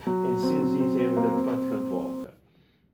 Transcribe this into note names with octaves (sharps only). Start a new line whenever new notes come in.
F#3
C4
C4
C4
C4
A#3
C4